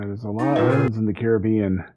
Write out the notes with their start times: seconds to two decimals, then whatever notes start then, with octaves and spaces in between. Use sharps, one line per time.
0.39 B3 D#4
0.56 A#2 B4 E5 G5
0.70 F4 G#4